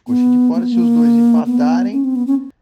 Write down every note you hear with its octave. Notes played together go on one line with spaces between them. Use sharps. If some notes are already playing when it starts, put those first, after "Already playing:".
B3
A#3
B3
A#3
B3
C#4
C4
B3
C#4